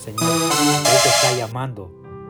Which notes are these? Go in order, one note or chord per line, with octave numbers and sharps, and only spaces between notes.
E3 D#6
D3 F#5 C6 E6
D5 E5 F5 G#5 C6 C7